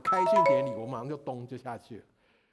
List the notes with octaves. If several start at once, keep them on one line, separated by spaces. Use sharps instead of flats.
E6
A#5
E5
B5
C#5